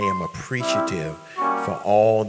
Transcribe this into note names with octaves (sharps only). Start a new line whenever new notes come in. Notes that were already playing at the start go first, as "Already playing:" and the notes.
Already playing: C6
G3 C4 E4
G3 A#3 C#4 F#4 C#6